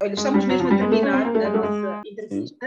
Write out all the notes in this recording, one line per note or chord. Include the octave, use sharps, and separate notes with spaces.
G#3
G3
F#3
F3
G3
G#3
A3
C#4
C4
A#3
A3
G#3
A3
G#3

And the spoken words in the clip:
Olha, estamos mesmo a terminar a nossa entrevista.